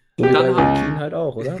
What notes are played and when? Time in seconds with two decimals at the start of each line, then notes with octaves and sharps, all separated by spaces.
0.23 G4
0.58 C#2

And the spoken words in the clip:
So wie dann bei Roy Keane halt auch, oder?